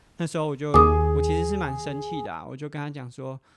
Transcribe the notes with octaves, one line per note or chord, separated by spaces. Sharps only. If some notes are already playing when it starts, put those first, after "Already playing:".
D#2 G#4 D6 D#6